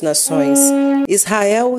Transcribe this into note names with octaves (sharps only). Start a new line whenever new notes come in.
C#4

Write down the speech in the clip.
nações. Israel